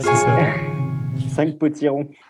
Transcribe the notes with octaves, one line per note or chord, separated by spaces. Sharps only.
G#2 F4 G#4 C#5 G#5
F3
D#3
C#3
C3
A#2
C3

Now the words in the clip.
Ça. Cinq potirons.